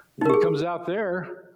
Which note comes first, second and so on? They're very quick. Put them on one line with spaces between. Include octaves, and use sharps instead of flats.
D#4 A#4 G4 G#4